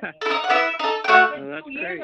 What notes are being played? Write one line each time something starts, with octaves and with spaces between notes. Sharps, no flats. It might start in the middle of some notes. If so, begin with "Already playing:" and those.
A4
E4
D#4 D#5
F#5
B3 E4 E5
D#4 A4
G5
A3 F#4 F#5